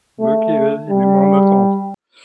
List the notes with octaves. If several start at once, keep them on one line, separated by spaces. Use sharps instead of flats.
A3
G3